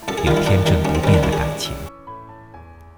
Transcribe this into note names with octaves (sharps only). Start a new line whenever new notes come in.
F#2 A4
G#4
D#3 G3 F4
E4
F#2 D4
D#3 G3
F#2 C#4
C4
D#3 G3 C#4
D4
F#2 E4
G#4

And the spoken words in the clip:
有天真不变的感情。